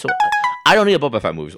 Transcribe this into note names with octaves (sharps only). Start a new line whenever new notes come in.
F#5
G#5
G#5
B5